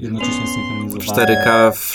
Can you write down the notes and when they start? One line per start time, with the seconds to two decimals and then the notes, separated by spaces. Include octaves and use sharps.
0.21 B3 C#4 C6 F7
1.20 C#5 D5 F#5 G#6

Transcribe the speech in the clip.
jednocześnie synchronizowane. 4K w